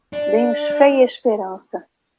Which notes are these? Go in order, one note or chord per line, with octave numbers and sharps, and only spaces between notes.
D4